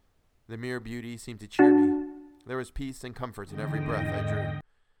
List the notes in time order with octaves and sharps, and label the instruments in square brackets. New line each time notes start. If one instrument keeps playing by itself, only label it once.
[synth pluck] D4 F#4 A5
[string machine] E2 G#2 D3 D#5 G5 A#6